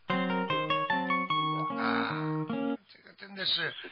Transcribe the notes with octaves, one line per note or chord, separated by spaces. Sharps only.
F#3 C4 C5
A#4
D#3 C5
C#5
F#3 C4 A5
C#6
D#3 C#6
A#3 C#4
D#3
A#3 C#4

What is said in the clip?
对，对的。啊，这个真的是，